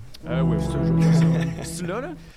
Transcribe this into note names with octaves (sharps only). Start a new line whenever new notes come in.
C#2 E3